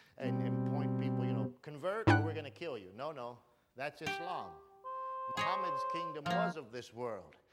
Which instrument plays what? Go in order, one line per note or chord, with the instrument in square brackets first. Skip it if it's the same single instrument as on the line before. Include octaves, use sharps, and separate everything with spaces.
[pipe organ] B2 G3 C4
[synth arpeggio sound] G#2 D4 E4 F#5 G5 F#6
[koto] G4
[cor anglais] C5
[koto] G#4 C#5 D#5 [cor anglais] C5
[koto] F3 A#3 [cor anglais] F5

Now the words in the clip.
and, and point people, you know, convert or we're going to kill you. No, no, that's Islam. Muhammad's kingdom was of this world,